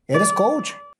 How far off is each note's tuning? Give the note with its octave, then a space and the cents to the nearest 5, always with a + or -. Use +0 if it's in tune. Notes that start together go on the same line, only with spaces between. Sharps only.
D5 -25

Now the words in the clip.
Eres coach.